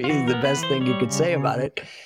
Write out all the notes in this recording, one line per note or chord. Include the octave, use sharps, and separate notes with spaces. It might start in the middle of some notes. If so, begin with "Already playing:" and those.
F4
E3 F#4
A#4
B3
B4
E3
C5
G3 C#5
C#3
C#3